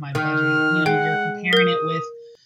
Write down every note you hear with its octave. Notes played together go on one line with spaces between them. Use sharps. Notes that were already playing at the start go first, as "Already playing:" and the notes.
D#3 F6
G#3 F#5 G5
A#4 D#6 G6